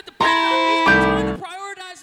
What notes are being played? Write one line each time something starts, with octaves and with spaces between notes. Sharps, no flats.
E4 A#5 C6 G#6
C5
C2 D#3 A3 G4 G6